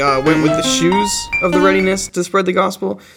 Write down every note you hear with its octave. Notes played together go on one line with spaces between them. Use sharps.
G#4
D#3
E5
C4
A#5
D7
D4
C#7